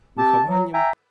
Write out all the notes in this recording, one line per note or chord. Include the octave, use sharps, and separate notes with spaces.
C4 G4 A5
F#3
E5 G5 G#5 A#5